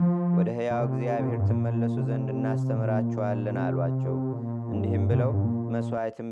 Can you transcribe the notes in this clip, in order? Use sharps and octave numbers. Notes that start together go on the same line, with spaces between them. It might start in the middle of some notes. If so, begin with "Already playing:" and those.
Already playing: F3
A#2
C3
C3
A#2
G2
A#2
C3
A#2
C3
A#2
G2
C3
A#2
G2
A#2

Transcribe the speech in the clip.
ወደ ሕያው እግዚአብሔር ትመለሱ ዘንድ እናስተምራችኋለን አሏቸው። እንዲህም ብለው መሥዋዕትን